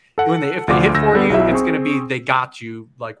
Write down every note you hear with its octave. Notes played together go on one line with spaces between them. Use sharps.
A4 F#5
D2 F3 F4 D5 F#5 D6
D2 E6 G6 A#6
D3 G3 B3
B1 F#3 E4 E5
C4 G#4 C#6